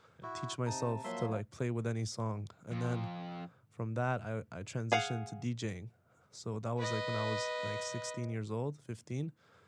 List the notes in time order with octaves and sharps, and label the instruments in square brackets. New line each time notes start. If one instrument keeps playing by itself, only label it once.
[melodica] E4 F#4
[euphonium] C3 [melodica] D#4 [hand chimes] A5 A#5
[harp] F3 F#3 [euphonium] A#3 [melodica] E5 C6
[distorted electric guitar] F2
[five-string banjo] G#4 F5 F#5
[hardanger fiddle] B4 D#5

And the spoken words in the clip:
Yeah. teach myself to like play with any song. And then from that, I, I transitioned to DJing. So that was like when I was like 16 years old, 15.